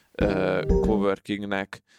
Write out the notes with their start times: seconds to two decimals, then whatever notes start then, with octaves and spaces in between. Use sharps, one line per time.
0.21 D#3 D#4 G4
0.69 F3 G4 A#4
0.84 G3